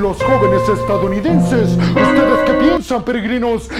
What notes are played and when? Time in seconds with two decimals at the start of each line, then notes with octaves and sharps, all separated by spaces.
0.20 A#2 C5
1.28 B2 F3
1.95 C4 D#4 C5 C#5 F#6 B6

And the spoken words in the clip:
los jóvenes estadounidenses. ¿Ustedes qué piensan, peregrinos?